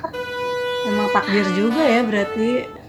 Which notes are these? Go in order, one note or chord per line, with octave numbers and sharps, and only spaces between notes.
B4
D4
B3
A4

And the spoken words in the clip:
emang takdir juga ya berarti